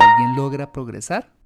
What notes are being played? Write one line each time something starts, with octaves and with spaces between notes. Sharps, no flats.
A#5